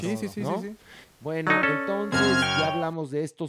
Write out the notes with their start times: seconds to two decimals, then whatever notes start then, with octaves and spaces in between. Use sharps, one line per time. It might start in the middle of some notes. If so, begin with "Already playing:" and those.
1.47 F#3 D#4 D5
1.63 C#4 A4
2.12 F#1 F#2 C4 F#4 F6 G#6
2.42 C#5 G5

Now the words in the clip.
Sí, sí, sí, ¿no? sí, sí. Bueno, entonces ya hablamos de esto.